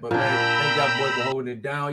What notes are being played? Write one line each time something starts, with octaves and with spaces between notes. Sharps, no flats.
A#2 D4 G5 A#5 B5 E6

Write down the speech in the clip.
But man, thank y'all boys for holding it down.